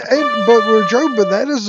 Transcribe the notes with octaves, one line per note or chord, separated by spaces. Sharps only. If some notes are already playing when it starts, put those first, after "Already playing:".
D5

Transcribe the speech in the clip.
and but we're joking, but that is